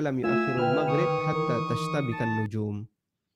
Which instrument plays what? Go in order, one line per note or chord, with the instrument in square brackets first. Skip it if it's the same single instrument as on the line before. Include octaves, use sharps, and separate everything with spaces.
[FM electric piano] A3 F4 [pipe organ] E5 G#5 E6
[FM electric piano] D3 B4 G5 [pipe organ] F6
[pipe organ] D#3 C#6 D#6
[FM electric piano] E3 A#4
[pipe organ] A5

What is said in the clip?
lam yuakhirul maghrib hatta tashtabikan nujum